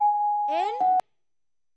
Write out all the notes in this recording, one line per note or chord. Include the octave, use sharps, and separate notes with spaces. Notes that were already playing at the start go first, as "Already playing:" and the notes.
Already playing: G#5
F#5